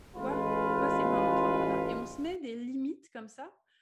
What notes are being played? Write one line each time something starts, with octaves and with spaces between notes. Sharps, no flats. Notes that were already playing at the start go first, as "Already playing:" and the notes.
A1 G#3 F4 B4